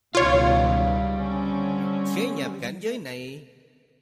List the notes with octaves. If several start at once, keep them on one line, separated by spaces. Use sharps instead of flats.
C#2 B2 D#3 G3 F4 C#5 F5
D3 C4 C#4